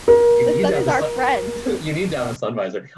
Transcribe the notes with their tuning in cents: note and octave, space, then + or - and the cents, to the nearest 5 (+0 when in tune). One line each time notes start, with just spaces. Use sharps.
A#4 +30